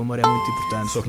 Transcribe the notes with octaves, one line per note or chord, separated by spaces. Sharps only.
A4 C6